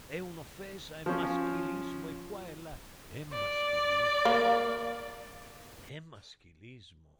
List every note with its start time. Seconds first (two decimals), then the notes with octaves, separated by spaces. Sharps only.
1.06 F3 C#4
3.33 D5
4.25 A#3